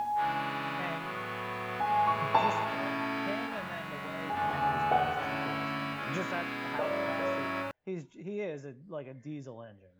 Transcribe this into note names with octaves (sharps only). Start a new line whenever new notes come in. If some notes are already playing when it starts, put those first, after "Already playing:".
Already playing: G#5
C#3 E3 G#3 D4
A2 F#3 B3
A2 E3 G#3 G#5
C#6
A5
B2 A3 C#4 E4
F#2 C#3 G#3
E2 D3 A3 D4 G#5
G#5
G#5
F#5
D3 A3 C#4 E4
B2 G#3 C#4 E4
G#2 F#3 C#4 E4 D5
C#5